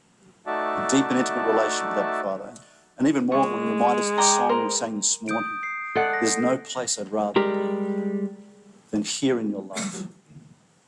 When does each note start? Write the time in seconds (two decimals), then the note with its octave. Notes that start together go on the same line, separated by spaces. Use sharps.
0.46 A3 D#4 F#4 D5 E5 A5
3.32 G#3 C#6
4.18 D5 G5 A#5
4.49 A#4 C5
5.28 D#6 G6 D7
5.63 C7
5.95 G#3 A4 D5 F#5
6.13 A#6
7.36 G3 G#3 G4 A#4